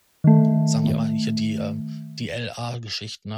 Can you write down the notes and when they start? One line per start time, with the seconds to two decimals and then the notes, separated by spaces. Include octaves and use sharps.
0.24 D#3 A3